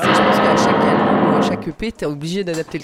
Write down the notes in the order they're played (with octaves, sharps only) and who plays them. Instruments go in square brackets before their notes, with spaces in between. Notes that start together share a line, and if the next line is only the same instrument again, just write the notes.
[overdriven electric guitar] C2 G#2